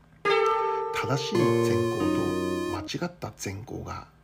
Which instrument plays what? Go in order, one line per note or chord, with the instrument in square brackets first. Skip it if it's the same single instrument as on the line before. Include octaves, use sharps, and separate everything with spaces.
[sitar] G4 A4 [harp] A#4
[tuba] A#2 [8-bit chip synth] F4 [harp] C#5 C6
[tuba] F#2 [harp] D#4